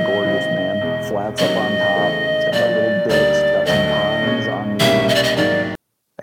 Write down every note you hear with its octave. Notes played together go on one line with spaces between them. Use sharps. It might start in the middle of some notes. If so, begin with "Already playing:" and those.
Already playing: A2 F#3 A#3 D#5
C#3 E3 G#3 C4
E2 B2 G#3
C3 D#3 F#3 A#3 C#4 D#5
E2 C#3 E3 A3 C4
A#2 F#3 A#3 D5
D2 D3 G3 A#3 D#4 D5
D2 D3 F#3 A3 C4 D#5
B2 G#3 C#4
C2 B2 G3 A#3 C#4 E5
D#5
D5
D#5
G#2 D#3 F#3 A#3 D5